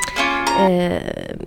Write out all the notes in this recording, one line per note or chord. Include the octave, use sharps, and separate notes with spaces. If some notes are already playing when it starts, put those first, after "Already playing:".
Already playing: B5
A#3 C#4 F4
A#5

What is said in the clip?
eh,